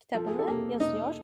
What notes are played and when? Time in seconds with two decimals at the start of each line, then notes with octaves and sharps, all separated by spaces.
0.14 F3 A4
0.27 G#4
0.38 G4 A4
0.48 A#3
0.80 D#4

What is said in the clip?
kitabını yazıyor.